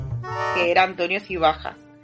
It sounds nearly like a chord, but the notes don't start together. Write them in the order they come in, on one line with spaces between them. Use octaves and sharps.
F#4 A4 A#5 D5 D#5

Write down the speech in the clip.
que era Antonio Sibajas.